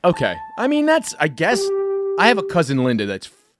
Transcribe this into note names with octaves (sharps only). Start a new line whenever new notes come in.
A5
G4